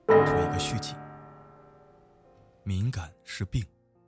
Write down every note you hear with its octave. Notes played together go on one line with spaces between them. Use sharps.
G#1 D2 A4 D#5 B5 A#6